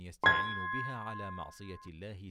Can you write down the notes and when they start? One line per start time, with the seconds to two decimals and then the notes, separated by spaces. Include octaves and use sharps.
0.24 C6 G#6